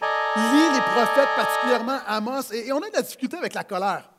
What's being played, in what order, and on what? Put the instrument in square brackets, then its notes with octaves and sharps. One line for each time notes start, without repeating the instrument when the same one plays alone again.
[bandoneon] A4 D5 D#5 G#5 A#5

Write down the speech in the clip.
Lis les prophètes, particulièrement Amos, et, on a de la difficulté avec la colère.